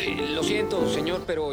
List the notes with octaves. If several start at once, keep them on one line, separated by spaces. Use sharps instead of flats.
G2 D3 G3 G4
A4
G2 D3 G3 F4
A4
A2 E3 G3 B3 B4
G4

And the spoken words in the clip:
Eh, lo siento, señor, pero